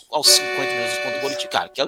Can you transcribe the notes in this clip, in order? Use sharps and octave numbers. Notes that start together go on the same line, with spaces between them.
F#4 D5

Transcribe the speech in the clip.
aos 50 minutos contra o Corinthians. Cara, aquilo